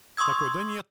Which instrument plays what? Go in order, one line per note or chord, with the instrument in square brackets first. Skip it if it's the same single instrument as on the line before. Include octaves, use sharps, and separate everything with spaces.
[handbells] C6 C#6 D#6 E6 G#6